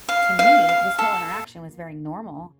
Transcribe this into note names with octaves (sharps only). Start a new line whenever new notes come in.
F5
F5
F5
A4